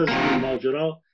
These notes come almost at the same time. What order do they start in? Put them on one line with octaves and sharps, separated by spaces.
A#3 C3 D#3 F3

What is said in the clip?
از این ماجرا